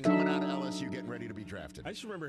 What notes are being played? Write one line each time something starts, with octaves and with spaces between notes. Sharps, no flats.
F#3 D4 D#4 A4 E5